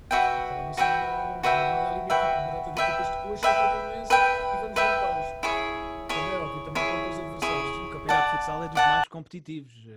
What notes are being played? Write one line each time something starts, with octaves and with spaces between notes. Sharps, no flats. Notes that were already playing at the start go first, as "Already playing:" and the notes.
F#4 B4 E5 G5
F#4 B4 E5 G5
F#4 B4 E5 G5
F#4 B4 E5 G5
B4 E5 G5
B4 E5 G5
B4 E5 G5
B4 E5 G5
E4 G#4 C#5
E4 G#4 C#5
E4 G#4 C#5
E4 G#4 C#5
D5 F#5 A5
D5 F#5 A5